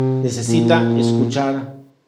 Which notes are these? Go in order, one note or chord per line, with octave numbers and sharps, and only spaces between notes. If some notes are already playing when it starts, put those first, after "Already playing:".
Already playing: C3
A#2